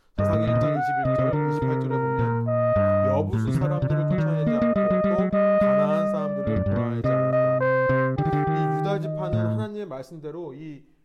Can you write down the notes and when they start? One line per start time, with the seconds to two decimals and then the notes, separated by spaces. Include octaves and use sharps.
0.18 G2 D#5
0.33 A2
0.47 A#2 D#5
0.55 C3
0.61 D3
0.76 F#5
1.04 C3 D#5
1.19 C3
1.33 D3 A#4
1.62 C3
1.90 A#4
2.19 A#2
2.47 D#5
2.76 G2
3.33 A2
3.47 C3
3.54 D#3
3.61 D3 D5
3.82 C3
3.90 D3 D#5
4.10 F#3
4.18 D#3 D5
4.46 A#3 D#5
4.62 A#3
4.76 G3 D#5
4.90 F#3
5.04 G3
5.18 F#3
5.32 G3 D#5
5.61 G3
5.90 D#5
6.18 D5
6.47 A2
6.56 F#2
6.66 G2
6.72 C3
6.76 A#2
7.04 C3 D#5
7.32 D#5
7.61 C5
7.89 C3
8.18 D3 G4
8.25 D#3
8.33 D3
8.47 D#3
9.04 D#5
9.33 A2